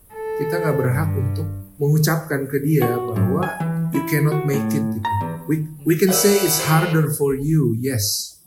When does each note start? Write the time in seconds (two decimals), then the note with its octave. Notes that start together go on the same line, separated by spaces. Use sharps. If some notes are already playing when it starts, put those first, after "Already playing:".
0.16 A4
0.89 G2
2.82 F#4
3.16 F#2
3.43 G#5
3.60 E3
3.94 E4
4.32 F#4
4.54 A2
5.05 A#5
5.21 E2
6.09 E4 G4 A#4 C#5 D5 F5 F#5
6.60 F3 A4 C5